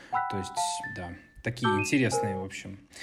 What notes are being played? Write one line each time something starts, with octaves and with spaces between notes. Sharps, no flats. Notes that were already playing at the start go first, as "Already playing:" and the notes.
F#5 G5 B5 E6 F#6 B6
F5 A5
A6
F#4 A5 D6 E6 G6 G7
D#7 E7
A#4 C5 G#5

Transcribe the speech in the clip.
То есть, да, такие интересные, в общем,